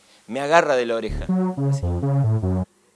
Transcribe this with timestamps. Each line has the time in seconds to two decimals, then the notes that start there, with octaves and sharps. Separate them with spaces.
1.09 D1
1.29 F#3
1.57 C#3
1.82 F2
2.03 C#3
2.24 A2
2.42 F#2